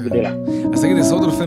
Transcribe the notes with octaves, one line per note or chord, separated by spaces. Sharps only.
B2 F#3 C#5
D#4
D#4
D#4
C#4
E4
D#4